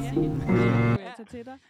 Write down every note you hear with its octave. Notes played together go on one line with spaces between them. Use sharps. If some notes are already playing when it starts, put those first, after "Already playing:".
Already playing: C#3
D#3
A#2 F#3